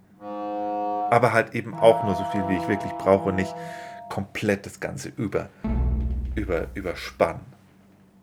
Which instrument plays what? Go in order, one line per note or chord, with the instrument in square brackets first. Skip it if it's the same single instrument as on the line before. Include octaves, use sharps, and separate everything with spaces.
[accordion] G#2
[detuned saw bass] E3 [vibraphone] E5 F5 A#5
[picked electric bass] D#1 B1 A3